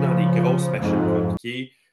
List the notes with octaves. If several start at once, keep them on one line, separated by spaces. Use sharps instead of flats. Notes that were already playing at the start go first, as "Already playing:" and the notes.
Already playing: C#3 F3
F2 G#2